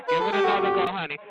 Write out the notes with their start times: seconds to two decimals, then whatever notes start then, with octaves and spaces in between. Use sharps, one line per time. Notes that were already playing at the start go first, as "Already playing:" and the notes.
0.08 B4
0.20 A4
0.32 G4
0.44 F#4 A4
0.52 G4
0.59 F#4
0.66 G4